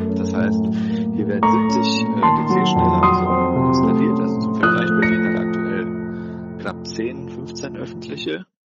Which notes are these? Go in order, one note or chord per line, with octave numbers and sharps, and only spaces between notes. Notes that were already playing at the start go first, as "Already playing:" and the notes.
Already playing: F#2 A3
C#4
A2
F#3
A#3
A2
A3 A#5 C#6
C#4
A#2
D#3 A5 C6
F#3
F2
F#3 C6 D#6
C4
C3
A3
C#4
A2
F3 D#6 F#6
A3
A#6 C#7